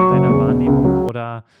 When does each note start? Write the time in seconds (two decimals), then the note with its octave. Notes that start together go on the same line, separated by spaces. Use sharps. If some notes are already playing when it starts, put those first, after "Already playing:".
Already playing: F#3 C#6
0.11 F#1
0.29 E2
0.48 B2
0.67 C#2
0.85 F#3